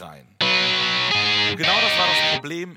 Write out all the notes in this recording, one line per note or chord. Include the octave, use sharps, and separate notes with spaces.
F#3 B4
G#2 G#4
D#4 G4